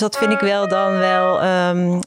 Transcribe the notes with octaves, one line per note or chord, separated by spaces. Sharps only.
C#4
D#5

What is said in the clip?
dat vind ik wel dan wel um,